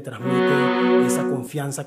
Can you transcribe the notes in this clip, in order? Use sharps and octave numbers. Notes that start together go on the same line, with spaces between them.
F#3 B3